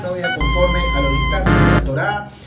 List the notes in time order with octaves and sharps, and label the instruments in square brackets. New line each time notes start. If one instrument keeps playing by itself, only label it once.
[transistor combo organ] F#5
[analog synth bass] A1 [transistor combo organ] C6
[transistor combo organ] G#2 D3 F3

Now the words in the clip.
no vivía conforme a los dictámenes de la Torá,